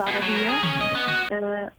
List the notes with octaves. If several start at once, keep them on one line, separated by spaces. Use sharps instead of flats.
B2
F#3
A#4
G#4
C#4
D#5
B3
F#4